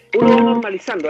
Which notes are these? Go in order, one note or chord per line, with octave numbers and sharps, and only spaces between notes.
A#3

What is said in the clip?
uno va normalizando.